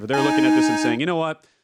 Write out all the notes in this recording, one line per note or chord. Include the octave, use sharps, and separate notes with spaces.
D#4 G#5